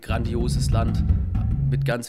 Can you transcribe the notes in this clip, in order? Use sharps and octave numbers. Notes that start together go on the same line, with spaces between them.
F#2
G#2
C#3
B2
G#2
E2
E2
F#2
A2
C#3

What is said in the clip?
grandioses Land mit ganz